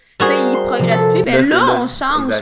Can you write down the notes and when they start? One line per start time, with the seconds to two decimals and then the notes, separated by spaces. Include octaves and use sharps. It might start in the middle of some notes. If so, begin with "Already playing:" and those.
0.20 G3 F#4 G#4 A#4 C5
0.55 C6
0.79 C3 F3
0.91 A4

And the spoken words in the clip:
sais, il progresse plus, ben là, on change.